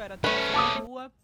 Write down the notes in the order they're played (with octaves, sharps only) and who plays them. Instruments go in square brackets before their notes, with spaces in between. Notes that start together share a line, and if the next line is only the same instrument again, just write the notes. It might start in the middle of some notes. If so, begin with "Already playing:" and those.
[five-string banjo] A3 B4 [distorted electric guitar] B3 C#4
[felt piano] A5 D6 D#6